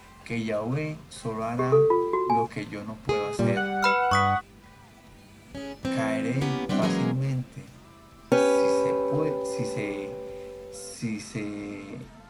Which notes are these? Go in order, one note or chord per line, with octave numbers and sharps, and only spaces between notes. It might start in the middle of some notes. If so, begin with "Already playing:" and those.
G4
A4
F4
F#4
G#5
G#4
A#2 G3
F#5
B4 B5 F6
G2 C#6 D#6 B6
C#4 G#4
E3 C4
A#3 B3 C#4 G4
G3 B3 C4 D4 E4
E3 F#3 G#3 A#3 C#4 A#4
C#4 G4 B4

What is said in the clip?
que Yahweh solo hará lo que yo no puedo hacer. Caeré fácilmente si se puede, si se, si se